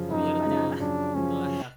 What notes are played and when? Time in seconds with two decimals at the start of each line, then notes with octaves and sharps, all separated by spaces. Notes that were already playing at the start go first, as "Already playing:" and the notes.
Already playing: F#2 C#3 F3
0.11 F#2 D#4
0.46 C#3 F3
0.80 F#2 D4
1.15 C#3 F3 C#4